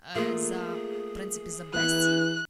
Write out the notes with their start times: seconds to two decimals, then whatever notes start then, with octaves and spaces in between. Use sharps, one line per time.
0.15 A3 A#3 F4 G#4
1.74 E3 B3 E4 F#6